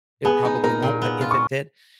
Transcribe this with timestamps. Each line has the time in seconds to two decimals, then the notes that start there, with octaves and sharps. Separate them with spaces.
0.25 B3 G#4 G#5
0.45 D#4
0.64 D#4 A#4 A#5
0.82 A#2
1.02 B3
1.21 F4
1.31 C#6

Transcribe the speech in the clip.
it probably won't, but if it did,